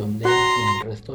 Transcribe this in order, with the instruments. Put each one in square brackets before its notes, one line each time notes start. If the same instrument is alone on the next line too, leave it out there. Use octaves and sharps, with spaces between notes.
[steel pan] F#4 F#5 [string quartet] A#5 C6